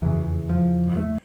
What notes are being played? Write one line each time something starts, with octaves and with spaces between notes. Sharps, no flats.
E2 C#3 E3
F3
A3